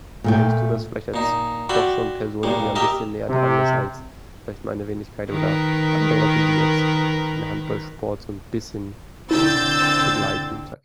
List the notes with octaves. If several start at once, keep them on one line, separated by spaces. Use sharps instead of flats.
A#2 A3 G5
A#2 D#4
F4 F#4 D5 E5 G5 B5
C#2 A#2 G3
G4 A#4 D#5 E5 G5
C3
D#3 A#4 B4
D3 C4 E4 E6 G6 A6